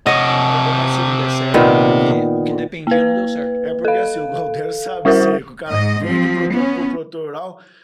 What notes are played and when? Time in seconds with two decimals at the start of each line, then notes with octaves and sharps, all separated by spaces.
0.06 C3 C#5 D#5 F#5
1.54 A#2 D#3 B3
2.87 A#3 B4
3.85 A4 F5
5.05 G3 E4 F#4 A#4 C5
5.69 G#2 D#5
6.03 F3 C4
6.52 B3 C#4